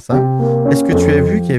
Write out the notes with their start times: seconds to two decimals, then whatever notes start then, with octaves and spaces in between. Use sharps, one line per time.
0.12 C3 G4
0.39 A#3
0.65 C#4
0.91 F2
1.18 F3